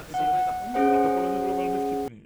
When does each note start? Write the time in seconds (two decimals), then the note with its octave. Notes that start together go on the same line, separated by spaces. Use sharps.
0.14 F#5
0.74 C#4 G#4 C5 F#5